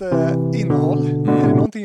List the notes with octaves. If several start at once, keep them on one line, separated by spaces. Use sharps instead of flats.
C3 E3
B2 D3
B2 D3
A2 C3